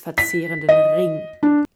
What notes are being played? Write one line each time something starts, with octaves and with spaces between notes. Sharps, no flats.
B6
D#5
D4